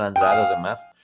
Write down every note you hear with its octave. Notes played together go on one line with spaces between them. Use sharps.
G5
D#6
G#5
F5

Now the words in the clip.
Andrade o demás,